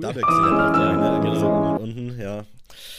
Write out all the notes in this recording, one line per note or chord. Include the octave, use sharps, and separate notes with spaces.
D6
E3 D#6
E6
G#3 C#4
F6
E3 E6
G#3 C#4
E3
G#3 C#4